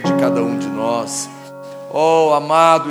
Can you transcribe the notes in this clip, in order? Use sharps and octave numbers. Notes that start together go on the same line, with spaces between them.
C#3 F#3 C#4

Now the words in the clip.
de cada um de nós. Oh, amado